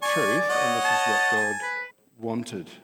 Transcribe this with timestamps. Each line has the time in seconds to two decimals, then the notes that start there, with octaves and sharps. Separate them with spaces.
0.02 D5 G#5 C#6
0.50 C#5 D#5 F#5
0.85 A5
1.36 G#5
1.63 B4